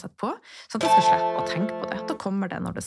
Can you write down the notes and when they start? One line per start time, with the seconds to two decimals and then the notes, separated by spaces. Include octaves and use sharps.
0.81 F3 A3 A5